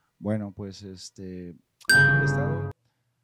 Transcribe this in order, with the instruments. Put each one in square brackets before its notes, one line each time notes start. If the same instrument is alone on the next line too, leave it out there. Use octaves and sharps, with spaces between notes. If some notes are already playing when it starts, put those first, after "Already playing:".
[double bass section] G1 C#3 [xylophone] G6